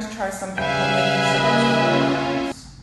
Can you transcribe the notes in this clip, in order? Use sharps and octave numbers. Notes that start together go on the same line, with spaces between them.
C#3 G3 B4 E5 F5 G5 G#5
A#3 D#5
C#4 F4